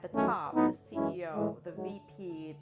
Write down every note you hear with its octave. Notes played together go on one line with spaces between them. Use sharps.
E2 D#3 F#3 A3 C#4
A2 F#3 B3 D#4
F#2 E3 G#3 C#4 E4
A2 E3 G#3
G#2 F#3